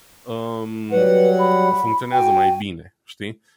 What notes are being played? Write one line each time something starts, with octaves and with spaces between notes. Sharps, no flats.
F#3 G3 B4 F#5
B5
F#4 G5 G#5